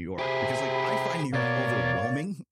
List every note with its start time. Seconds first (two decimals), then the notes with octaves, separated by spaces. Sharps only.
0.19 C3 G4 G#4 B5
1.33 B2 A#3 C#5 D5